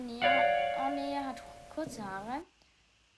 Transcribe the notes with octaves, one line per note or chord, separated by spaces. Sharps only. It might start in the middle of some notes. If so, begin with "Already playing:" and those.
C#5 D5 F5 F#5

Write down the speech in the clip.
Nee, hat. Oh nee, hat kurze Haare.